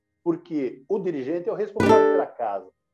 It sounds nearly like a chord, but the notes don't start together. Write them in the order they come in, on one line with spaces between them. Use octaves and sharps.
B4 G4 D4 A4